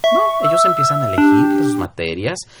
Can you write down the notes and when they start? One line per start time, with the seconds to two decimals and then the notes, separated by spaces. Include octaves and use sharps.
0.04 E5 C#6
0.42 E6
1.18 D4 G4